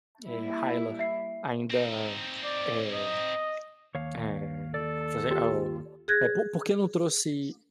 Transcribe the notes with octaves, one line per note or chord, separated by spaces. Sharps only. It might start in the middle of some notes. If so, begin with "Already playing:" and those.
G3 A#3 E4
E5 C7
C4 D#4
D5
D#5
D#2 C#5 F5
A4 D5
F4 G4
G#4 F#6 G#6 A#6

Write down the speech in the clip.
é, Hyla ainda é, é, é, por, por que não trouxe